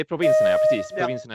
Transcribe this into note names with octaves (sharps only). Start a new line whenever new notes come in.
D#5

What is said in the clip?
är provinserna, ja precis. Ja. Provinserna